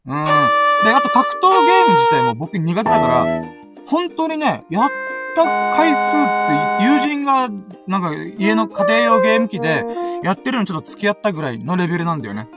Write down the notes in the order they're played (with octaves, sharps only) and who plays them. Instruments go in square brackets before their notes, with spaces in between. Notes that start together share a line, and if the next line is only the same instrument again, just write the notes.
[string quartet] D5
A#4
[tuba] E2 [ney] E5 [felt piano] A5
[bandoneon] C5
G#3 F#5
[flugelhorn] E4
D5
C5
A#3
F4